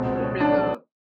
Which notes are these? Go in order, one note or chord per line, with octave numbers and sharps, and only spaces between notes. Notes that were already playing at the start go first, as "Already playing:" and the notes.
Already playing: C#2 B2 C4
C#4
D4